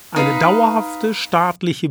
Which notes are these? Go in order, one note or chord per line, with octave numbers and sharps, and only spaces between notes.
D#4 B4 F5